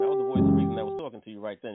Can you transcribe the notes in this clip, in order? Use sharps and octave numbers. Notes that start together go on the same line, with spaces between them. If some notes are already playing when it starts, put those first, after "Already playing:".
Already playing: G4
F#2 C#3 E3 G#3